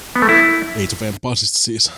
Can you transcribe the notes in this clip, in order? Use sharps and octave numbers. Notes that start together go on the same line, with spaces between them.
B3
A3
E4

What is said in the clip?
Age of Empiresista siis.